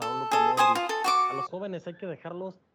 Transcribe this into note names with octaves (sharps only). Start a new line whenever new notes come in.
A4
G#4 A4
C5 G#5 C6 D#6
F4
A4
F#4 C#6 D6